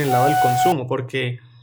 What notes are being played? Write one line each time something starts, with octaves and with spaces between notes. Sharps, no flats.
F#5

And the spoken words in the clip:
el lado del consumo, porque